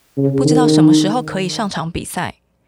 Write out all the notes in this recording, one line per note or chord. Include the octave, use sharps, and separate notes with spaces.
C#3
D#3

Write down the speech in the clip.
不知道什么时候可以上场比赛，